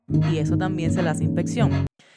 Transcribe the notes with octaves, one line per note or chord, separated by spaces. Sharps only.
G#1 G#2 D#3
G#1 G#2 D#3
G#2 E3 A#3 C#4
G#2 E3 A#3 C#4
F#1 F#2 C#3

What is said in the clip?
Y eso también se le hace inspección.